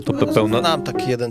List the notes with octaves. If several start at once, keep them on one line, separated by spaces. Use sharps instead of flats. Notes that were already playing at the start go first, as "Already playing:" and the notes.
C#4
D4
D#4
E4
G3 F4
F#4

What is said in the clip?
To no, pełna... Znam taki jeden